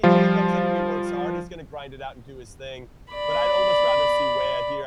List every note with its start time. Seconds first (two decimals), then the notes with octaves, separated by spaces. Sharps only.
0.03 F3 G3 F4
3.13 D5 B5